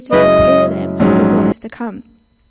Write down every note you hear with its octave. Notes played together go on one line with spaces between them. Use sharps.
F#2 C#3 G#3 C#4 E4 B4 D#5
A#1 G#2 F#3 C#4